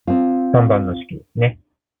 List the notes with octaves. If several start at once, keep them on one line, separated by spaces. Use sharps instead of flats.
C4 F4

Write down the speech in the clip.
す3番の式ですね。